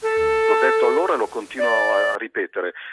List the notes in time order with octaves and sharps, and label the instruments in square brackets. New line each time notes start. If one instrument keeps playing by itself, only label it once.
[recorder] A4
D5